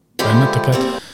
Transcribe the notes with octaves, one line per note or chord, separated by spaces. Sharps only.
D3 F3 G#3 E4 G4
G3 A#3 C4